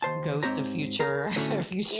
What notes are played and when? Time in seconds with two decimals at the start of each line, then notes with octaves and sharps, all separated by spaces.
0.02 D#2 C5 A5
0.43 G#2 C4 G4 C#5 A#5
0.99 G#4 A#4 A#5
1.36 D2 A2 D3 A3 C#4